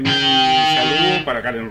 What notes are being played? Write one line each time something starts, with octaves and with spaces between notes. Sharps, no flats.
D#3 G5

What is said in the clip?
mi saludo para Karen